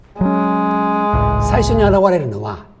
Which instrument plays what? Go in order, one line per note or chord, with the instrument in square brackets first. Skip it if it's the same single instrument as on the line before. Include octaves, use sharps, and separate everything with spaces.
[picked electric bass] F#3 C#4 [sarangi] G#3
[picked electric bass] G#1 C#2 A2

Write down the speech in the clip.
最初に現れるのは